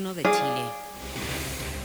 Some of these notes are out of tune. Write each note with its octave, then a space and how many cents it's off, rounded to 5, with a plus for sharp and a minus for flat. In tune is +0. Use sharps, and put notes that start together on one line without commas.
G#4 -10 D5 +0 F5 +0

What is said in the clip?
de Chile.